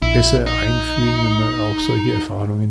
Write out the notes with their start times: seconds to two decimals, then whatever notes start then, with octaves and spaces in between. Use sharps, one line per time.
0.02 A#1 E4
0.46 D#4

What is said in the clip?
besser einfühlen, wenn man auch solche Erfahrungen